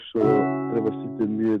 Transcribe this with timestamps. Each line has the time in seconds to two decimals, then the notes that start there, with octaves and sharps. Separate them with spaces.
0.21 C#3 C#4 E4 F#4 E5